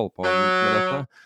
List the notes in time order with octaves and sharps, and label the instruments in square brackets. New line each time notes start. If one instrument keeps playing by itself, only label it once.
[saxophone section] F#3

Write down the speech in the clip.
holde på med dette.